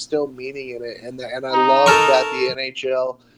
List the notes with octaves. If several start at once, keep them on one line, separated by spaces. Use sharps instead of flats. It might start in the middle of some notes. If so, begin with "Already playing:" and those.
D#4
A4 A#4 C#6